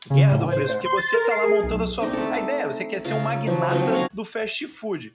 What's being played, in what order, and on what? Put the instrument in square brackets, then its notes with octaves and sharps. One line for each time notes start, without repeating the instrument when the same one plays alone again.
[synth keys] C#3
A2
C5
C6
A6
A#4
C7
G#4
B1
[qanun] C4 D4 D#4
A3 A4
C#3 F4 F5 A#5
F3 F#3
F3 F#3 C4 D#4
C#4 C#5 F5 A#5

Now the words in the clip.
Guerra Olha. do preço, porque você tá lá montando a sua. A ideia é, você quer ser um magnata do fast food.